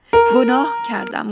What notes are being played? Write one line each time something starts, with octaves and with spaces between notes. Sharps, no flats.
A#4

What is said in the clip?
گناه کردم.